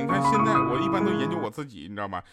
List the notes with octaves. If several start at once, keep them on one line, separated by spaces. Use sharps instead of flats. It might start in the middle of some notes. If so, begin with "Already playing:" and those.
Already playing: A#3
C#3 C#6
B5
D#6
E4 C#6
D#6
E4
G#3